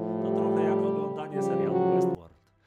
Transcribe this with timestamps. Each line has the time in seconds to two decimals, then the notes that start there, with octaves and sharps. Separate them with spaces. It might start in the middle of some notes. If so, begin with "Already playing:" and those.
Already playing: A2 F3
0.18 G3 G4
1.32 C#3 F3 G3 G4
1.70 F#3 F#4